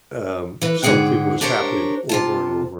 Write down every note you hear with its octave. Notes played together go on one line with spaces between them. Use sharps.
E3 B4
G#2 D3 G#3 G#4 F#5 G5
D4 G4 A#4 C5 C#5
C3 F4 A5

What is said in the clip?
um, something was happening over and over